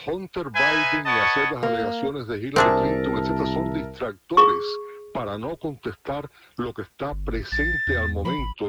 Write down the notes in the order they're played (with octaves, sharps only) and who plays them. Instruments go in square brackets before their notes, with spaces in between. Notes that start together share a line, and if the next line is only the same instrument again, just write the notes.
[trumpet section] D#4 B4 E5 G#5
B4 C#5 D#5 F#5 A5 C#6
[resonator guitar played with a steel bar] A#3
[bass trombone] C2 [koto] C4 D4 G#4 [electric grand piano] A#4 E5 A5
[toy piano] G#4 C#6
[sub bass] G1
[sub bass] A#1 [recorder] A6
[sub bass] E2
[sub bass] F3 [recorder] B5
[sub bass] G#1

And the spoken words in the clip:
Hunter Biden y hacer las alegaciones de Hillary Clinton, etcétera, son distractores para no contestar lo que está presente al momento.